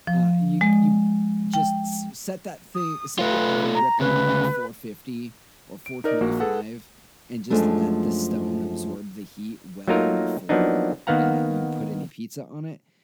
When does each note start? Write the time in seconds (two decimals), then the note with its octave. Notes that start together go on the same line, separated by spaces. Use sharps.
0.07 F3
0.61 G#3
1.54 G5
2.75 D#6
3.19 A3 F4 B4
3.74 A#5
4.00 D2 C#3 B4
5.86 D7
6.04 D#4 A#4 D5 D#5
6.20 A#1 A#3 F#4
6.40 G#4 A4 B4 F#5
7.50 F#2 F3 G#3 A3 D4
9.87 F#3 A3 A#3 D#4 F4 A#4
10.49 F3 F#3 A#3 B3 D4 D#4
11.07 D#3 A#3 B3 F5 F#5 A#5